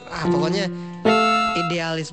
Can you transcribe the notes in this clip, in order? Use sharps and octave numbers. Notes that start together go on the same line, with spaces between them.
F3
A3 A4 F5 E6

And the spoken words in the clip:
ah pokoknya idealis